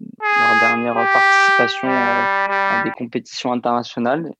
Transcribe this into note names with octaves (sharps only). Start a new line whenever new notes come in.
G#4
G4
G3
G3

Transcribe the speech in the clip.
leur dernière participation euh, à des compétitions internationales.